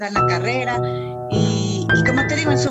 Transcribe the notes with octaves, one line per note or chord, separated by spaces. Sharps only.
B2 E6
B2
A2 E3
A2 E3 G6
B6
A6
B2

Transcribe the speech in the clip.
dan la carrera. Y, como te digo, en su